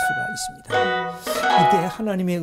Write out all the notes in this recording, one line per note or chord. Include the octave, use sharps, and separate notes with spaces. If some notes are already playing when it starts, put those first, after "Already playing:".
Already playing: F#5
F#4 B4 D#5
D#5
E5
F#5
F#4 B4 D#5 E5 G#5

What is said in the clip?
수가 있습니다. 이때 하나님의